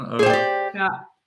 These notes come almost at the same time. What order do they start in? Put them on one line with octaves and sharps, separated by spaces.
G#4 C5 G5 D5 G4